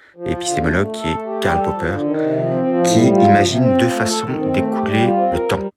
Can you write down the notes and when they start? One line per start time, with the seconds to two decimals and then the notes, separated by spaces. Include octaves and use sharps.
0.16 F3
0.32 F4
0.48 D3
0.63 A3
0.79 A3
0.94 A4
1.11 A3
1.26 G4
1.41 G3
1.57 A4
1.72 F3
1.88 D3
2.04 D#3
2.19 C3
2.35 F3
2.51 C4
2.67 F3
2.82 A2
2.98 G3
3.13 F4
3.29 F3
3.44 C3
3.60 C4
3.76 F3
3.91 A3
4.07 A4
4.22 D#3
4.38 C4
4.53 A3
4.69 G4
4.85 G3
5.01 F4
5.16 C4
5.32 A#4
5.48 G3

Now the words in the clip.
et épistémologue qui est Karl Popper qui imagine deux façons d'écouler le temps,